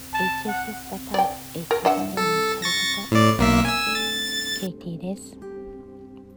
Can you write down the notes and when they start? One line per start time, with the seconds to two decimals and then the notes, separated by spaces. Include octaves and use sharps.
0.13 A5
0.48 F#5
1.14 D5 G5
1.71 A#4
1.85 D4 E5 F#5
2.17 A4
2.62 C#6 A6 A#6
3.11 A2 D5
3.38 B1 A#3 E5
3.65 G#5 E6
3.95 A6